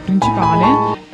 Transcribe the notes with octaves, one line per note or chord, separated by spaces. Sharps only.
A2 G#5 B5
G#5 B5
G#3
A5 C#6